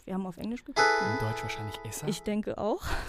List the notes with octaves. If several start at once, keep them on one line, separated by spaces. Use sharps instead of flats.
E4 G#4 A4 B4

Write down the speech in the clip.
Wir haben auf Englisch geguckt, genau. In Deutsch wahrscheinlich Esser. Ich denke auch.